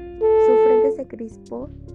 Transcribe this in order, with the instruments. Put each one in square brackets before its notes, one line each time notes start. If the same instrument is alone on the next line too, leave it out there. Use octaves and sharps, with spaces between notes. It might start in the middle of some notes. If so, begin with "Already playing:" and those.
[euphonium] A4